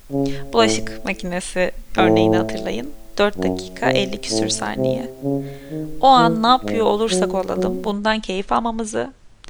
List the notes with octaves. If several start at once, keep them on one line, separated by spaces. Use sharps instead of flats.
C#3
A2
A2
F#2
C3
A2
C3
C#3
D#3
E3
G#2
F#3
F#3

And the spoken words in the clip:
Bulaşık makinesi örneğini hatırlayın. 4 dakika 50 küsür saniye. O an ne yapıyor olursak olalım bundan keyif almamızı,